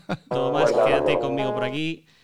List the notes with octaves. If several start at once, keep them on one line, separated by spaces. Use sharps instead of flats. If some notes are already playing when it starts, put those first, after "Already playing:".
B2
C#3
B2
D2
A#2
G#3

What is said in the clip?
Tomás, quédate conmigo por aquí,